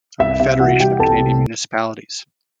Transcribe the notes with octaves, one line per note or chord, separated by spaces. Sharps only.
C2 E5
C3 E5
E3 F#4 F#5
G3 G4 G5
C2 A4 A5
C3